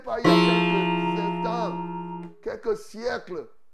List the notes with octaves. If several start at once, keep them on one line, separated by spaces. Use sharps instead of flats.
F3 E4 G#4 A#5 C#6 B6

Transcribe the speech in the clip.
pas il y a quelques temps, quelques siècles.